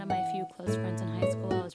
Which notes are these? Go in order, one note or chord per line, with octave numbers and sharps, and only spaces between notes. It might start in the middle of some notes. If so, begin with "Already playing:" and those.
Already playing: E3 E4
F#5
A2 A3 E4
C#5
F#4